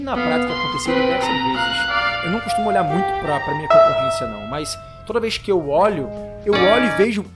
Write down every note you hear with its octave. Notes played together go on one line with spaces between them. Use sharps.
B3 F5
C6
C4 B4
A#5
F5 F#6
D5 F5
F5
G4
A#5
E5
G#3
C#4 D#4 D5